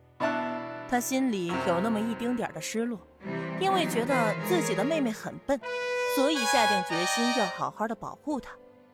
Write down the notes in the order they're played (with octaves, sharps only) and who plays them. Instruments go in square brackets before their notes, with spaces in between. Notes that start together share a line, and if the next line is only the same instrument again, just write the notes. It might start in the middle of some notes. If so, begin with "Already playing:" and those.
[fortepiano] B2 D4 E4 A5 F#6
F#2 C3
[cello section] C3 E3 G3
C3 E3 F#3 B3 D#4
D#3 E3 B4 C5 F5
E3 G#3 G#4 A#4 C#5
[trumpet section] B4
B4 C#5 G#5
D5 D#5 G5 A#5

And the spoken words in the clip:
他心里有那么一丁点的失落。因为觉得自己的妹妹很笨，所以下定决心要好好的保护她。